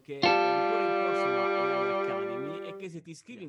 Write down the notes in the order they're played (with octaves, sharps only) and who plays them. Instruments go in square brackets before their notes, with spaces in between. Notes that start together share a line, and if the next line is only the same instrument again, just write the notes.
[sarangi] G3 [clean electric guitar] F4 A4